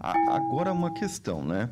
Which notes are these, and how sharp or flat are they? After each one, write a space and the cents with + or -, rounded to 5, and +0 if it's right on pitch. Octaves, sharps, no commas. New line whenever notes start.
E4 -5 G#5 -40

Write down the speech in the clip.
Agora uma questão, né?